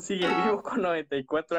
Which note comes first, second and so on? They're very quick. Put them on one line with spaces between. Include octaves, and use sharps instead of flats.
F#4 C#4 E5 A4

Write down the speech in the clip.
sigue vivo con 94